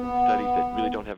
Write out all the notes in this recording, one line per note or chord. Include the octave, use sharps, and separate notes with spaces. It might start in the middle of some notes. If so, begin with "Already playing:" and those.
Already playing: B3